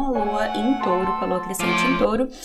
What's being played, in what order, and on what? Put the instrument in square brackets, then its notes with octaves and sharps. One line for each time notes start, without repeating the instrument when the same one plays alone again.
[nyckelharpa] A3 [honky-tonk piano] C#5 G#5 [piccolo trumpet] F#5
[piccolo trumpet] A4 [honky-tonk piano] F#5 A5 C6
[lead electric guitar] F3 [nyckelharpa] A3 C#5 [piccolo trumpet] D6